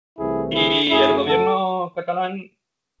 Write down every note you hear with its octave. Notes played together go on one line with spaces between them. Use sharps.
C2 C3 E3 A3 E4 G#4
E4 G#4
F#2 C#3 F#3 A3 E4 G#4
F#4 A4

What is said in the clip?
Y el gobierno catalán